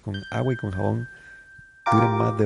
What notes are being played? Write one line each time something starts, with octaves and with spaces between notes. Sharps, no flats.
G6
F4 G4 A#4 D6